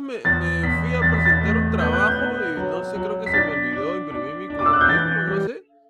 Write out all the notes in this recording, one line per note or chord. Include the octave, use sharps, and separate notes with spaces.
E2 A6
E2 B6
E2 A6
B6
A6
A3
B3 G6
F#6
G6
B3
F#3
F#3
B6
D4 A6
D4
D4
D4
D6
E6
F#6
G6
E3 A6
G3